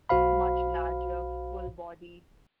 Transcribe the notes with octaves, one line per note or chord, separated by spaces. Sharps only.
B1 F#4 C5 F5 B5